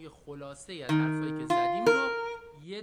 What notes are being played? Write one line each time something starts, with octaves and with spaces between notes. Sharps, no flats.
D#3
F4
A#4